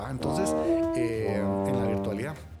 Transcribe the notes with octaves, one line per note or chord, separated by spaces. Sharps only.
D#2
E4
G2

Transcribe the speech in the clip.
¿ah? Entonces, eh, en la virtualidad.